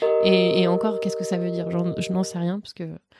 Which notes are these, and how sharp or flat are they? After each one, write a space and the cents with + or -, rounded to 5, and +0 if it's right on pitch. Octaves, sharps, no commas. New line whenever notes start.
G4 -15 A#4 -10 D#5 +0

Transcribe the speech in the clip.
Et, encore, qu'est-ce que ça veut dire? Je n'en sais rien, parce que